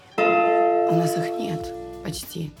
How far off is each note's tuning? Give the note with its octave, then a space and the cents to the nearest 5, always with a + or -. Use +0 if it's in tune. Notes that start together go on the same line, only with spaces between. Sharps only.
F4 -10 A4 +0 D#5 +35